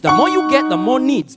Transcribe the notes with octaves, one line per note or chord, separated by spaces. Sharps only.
D#4 F#5 C#6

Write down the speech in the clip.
The more you get, the more needs.